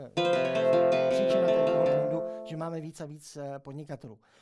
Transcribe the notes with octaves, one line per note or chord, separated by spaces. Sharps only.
F3 B4
C5
C3 B4
C#5
A3 C5
F3
C3 B4
C3
A3
A3
F3
D3